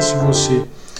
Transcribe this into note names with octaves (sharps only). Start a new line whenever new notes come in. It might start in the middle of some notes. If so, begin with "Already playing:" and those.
Already playing: D3 C5 E5
F2
G4